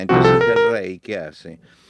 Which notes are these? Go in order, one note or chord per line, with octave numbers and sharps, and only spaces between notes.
C2 C3 F3 C4 F#4
A4
A#4
A#4